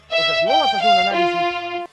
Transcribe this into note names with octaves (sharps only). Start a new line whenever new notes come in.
E5
G5
F5
F4